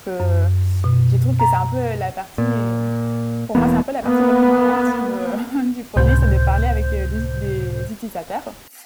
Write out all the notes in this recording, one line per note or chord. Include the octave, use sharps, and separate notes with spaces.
F#2
B2
A#5
A#2
E1 E3 A#3 B3
A#3 B3
C#2 A2 C3 C5 G6